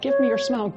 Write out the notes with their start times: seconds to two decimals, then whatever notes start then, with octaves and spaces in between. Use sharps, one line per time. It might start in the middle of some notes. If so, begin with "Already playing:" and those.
0.07 C#5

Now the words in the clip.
Give me your smile.